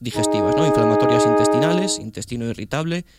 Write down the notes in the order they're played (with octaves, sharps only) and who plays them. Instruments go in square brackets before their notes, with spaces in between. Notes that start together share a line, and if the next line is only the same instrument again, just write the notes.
[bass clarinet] D#4 [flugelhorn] G#4